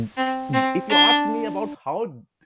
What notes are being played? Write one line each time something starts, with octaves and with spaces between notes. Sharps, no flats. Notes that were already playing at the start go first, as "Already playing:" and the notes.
C4
C4
D4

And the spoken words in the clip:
if you ask me about how